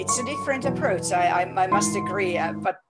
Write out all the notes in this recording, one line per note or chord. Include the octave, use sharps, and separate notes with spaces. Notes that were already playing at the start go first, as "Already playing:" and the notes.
Already playing: G1 F#2 D3
C#6
E2 B2 F#3
G#1 G#2 E3 C6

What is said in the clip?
it's a different approach. I, I, I must agree. Uh, but